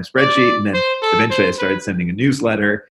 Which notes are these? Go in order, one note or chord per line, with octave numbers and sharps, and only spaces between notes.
D5
C5
A4
C5
B4